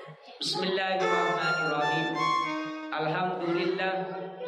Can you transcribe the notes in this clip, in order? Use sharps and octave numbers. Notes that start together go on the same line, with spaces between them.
A4
F6
A5
C6 C#6
D#4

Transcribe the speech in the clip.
Bismillahirrahmanirrahim. Alhamdulillah.